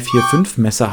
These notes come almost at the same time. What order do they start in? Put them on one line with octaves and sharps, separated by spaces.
C#6 D6 G5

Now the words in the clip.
vier, fünf Messer